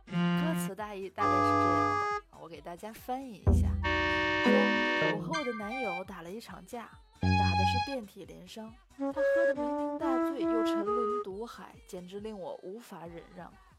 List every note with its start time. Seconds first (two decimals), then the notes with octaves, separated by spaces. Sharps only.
0.10 F3
1.20 G2 G#4 D6
3.47 A#1 E2 G2
3.84 D#4 F#4 D5
4.44 G#3 B3 B5
5.01 D#3 F3
5.33 D6 G6 C7
5.70 G5
7.23 F#2 G#5
8.99 C#4
9.16 C#5
9.56 D4
10.00 E4
10.38 E4
10.85 G#4